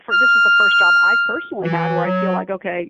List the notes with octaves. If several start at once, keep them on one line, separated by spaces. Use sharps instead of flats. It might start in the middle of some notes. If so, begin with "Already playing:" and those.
F6
E3
F#3